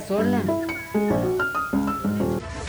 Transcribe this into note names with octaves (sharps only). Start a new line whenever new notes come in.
G2
E4
C#7
G#3
A#1
F#4
F6
D#6
C#2
E6
G#2
D#1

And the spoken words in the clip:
sola.